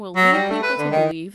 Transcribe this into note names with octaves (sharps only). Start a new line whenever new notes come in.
F#3
G3
A3
B4
D3
D#3